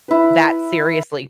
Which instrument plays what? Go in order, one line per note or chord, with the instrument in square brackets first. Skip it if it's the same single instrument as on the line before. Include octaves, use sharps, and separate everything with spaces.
[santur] E4 B4